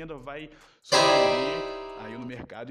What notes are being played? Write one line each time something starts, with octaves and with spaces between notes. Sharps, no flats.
D#4 E4 G4 C5 D5